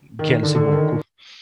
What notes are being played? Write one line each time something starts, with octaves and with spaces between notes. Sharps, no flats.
D#3
D3
D3
D#3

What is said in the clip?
Kelsey Boko.